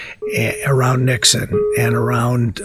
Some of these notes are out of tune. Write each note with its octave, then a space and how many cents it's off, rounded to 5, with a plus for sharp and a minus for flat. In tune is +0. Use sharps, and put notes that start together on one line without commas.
G#4 +35
G#4 +15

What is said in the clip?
eh, around Nixon and around